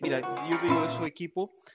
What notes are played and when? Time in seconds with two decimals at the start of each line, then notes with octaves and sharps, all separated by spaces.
0.03 C#3 F4 A#4
0.23 F#4
0.37 G#3
0.52 C#3 G3 F4 A#5
0.68 A#2 C#4 F4 B4 E5